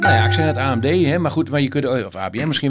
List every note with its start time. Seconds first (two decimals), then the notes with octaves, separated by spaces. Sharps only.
0.02 G2 F#6